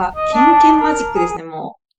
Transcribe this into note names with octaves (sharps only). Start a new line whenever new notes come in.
D#5
D4
D4
A#4
G#4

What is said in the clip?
ケンケンマジックですね、もう。